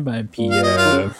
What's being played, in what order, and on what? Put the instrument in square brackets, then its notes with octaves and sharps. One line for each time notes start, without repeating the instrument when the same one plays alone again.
[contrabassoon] A#2
[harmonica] F5
D#5
F4 F5
[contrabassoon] D#3
C#3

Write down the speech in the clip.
ben, puis euh,